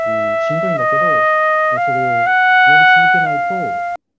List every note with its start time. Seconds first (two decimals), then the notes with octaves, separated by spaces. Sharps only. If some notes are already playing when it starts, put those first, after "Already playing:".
Already playing: E5
0.78 D#5
1.77 F5
2.27 F#5
3.26 F5